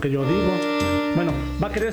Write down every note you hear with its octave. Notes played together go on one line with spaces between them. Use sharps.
D4 A#4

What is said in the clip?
que yo digo. Bueno, ¿va a querer